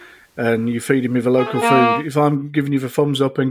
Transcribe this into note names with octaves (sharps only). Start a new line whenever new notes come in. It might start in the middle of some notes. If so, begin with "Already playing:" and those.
G#4
A3
G#4
A#3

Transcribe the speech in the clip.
and you're feeding me the local food, if I'm giving you the thumbs up and